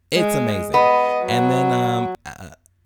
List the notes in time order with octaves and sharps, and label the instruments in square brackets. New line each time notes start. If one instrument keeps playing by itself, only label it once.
[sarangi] G#3
[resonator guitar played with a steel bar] B3 [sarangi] D#5
[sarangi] F#3